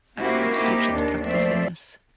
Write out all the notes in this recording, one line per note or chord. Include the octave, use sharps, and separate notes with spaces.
A#3 C4 C#4 E4 F#4 G4
A#3 C4 D#4 E4 G4
D#2 D4
F3 A3 C4 D5 E5